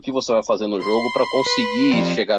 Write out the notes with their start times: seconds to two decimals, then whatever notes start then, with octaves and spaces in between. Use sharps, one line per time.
0.81 B5 C6
1.46 B4
1.91 F3 G3 C4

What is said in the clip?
que você vai fazer no jogo para conseguir chegar